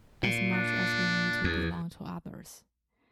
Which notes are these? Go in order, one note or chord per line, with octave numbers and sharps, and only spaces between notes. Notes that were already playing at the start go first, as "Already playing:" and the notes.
A#2
D4
E2